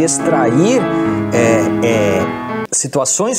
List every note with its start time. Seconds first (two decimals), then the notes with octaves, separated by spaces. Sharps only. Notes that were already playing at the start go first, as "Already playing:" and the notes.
Already playing: C#3
0.19 E3 A3 E4
0.48 C#3
0.77 E3 A3 E4
1.05 G#2
1.33 E3 G#3 B3 E4
1.62 G#2
1.91 E3 G#3 B3 E4
2.19 B2
2.49 A3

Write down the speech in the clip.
extrair é, é, situações